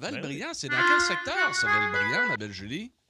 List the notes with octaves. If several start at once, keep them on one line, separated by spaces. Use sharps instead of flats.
D4
F4
F#4
G#4
B4
B4